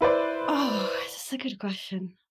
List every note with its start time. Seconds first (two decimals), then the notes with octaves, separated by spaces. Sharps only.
0.01 E4 B4 C5 D5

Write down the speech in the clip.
Oh, that's a good question.